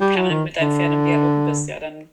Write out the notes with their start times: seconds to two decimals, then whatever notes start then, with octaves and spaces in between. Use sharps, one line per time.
0.01 G3
0.16 F#3
0.31 D#3
0.60 D3